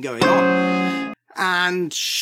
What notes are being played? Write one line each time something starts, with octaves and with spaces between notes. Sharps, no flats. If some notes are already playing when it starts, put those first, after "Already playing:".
F#3 A3 C#4 G#4 C5 C#6 G6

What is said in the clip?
going on. And